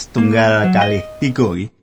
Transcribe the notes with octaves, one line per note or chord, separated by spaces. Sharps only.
A#3
F#3
D#5